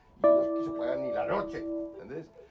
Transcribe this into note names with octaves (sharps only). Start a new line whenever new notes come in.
E4 D5